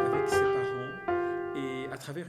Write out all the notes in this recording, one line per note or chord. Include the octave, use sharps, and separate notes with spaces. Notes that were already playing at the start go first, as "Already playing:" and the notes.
Already playing: F4 G4
G#4
G4
F4